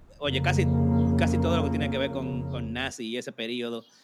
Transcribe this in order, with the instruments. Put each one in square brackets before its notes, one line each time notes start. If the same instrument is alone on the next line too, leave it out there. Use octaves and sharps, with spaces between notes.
[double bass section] F2 C#3 A#3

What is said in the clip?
oye, casi, casi todo lo que tiene que ver con, con Nazi y ese periodo,